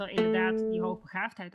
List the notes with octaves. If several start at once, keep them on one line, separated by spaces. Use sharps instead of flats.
A3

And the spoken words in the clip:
er inderdaad die hoogbegaafdheid